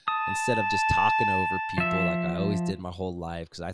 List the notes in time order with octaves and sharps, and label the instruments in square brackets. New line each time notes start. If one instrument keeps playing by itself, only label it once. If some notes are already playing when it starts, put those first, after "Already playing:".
[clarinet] A5 [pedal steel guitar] D#6
[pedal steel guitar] F3 E5